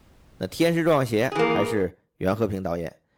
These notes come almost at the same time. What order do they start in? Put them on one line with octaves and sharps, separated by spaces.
G#4 E3 A#3